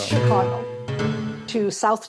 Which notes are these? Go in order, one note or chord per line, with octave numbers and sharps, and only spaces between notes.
A2
B2
C#3
D2 D3